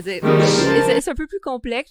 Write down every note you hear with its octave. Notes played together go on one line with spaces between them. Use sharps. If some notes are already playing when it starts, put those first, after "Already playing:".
D#3 F3 G3 G#3 A#3 D#4
C#2 F3 A#4 C5 A5